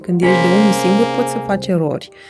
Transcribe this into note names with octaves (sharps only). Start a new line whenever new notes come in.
C3 A#3 C#4 G#4 C5 B5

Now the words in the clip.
Când ești de unul singur, poți să faci erori